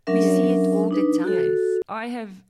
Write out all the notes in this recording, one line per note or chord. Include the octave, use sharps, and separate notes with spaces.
F#3 C#4 D4 A#4 E5
D4 D#4 B4
F#4 A4